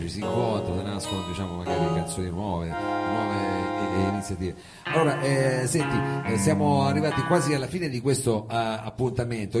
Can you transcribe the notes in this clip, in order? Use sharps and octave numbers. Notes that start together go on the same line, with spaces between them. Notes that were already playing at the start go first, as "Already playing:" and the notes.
A#2 F#3 E4 G#4
D#4 B5 D#6
C#3 E3 D4 F4 F#4
D#6
G#2 F4 F5 G5 A#5
D3 F3
C#3 F3
G2
E3